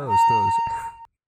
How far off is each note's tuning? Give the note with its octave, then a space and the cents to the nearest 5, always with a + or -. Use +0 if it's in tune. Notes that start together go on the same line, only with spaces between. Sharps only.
A#5 -15